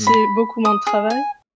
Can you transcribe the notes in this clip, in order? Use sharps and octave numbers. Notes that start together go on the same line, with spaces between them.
B5
D#6
G#4
G#5